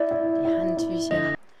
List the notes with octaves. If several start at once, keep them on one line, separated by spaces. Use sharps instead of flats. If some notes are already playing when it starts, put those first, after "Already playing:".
Already playing: E4 D5
E4
E4
E4
D3 D#5